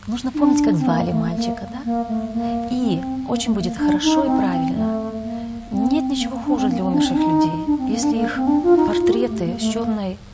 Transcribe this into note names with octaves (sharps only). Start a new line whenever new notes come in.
D#4
D4
C4
A#3
A3
A#3
A#3
A3
A#3
C4
A#3
A3
A#3
D4
D#4
C4
C4
A3
A#3
C4
C4
A#3
A#3
D4
C4
A#3
C4
D4
C4
D4
D#4
D4
C4
A#3
D4
A#3
C4
D4
F4
D#4
F4
F4
G4
A3
A#3
A3
A#3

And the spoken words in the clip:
Нужно помнить, как звали мальчика, да? И очень будет хорошо и правильно. Нет ничего хуже для умерших людей, если их портреты с черной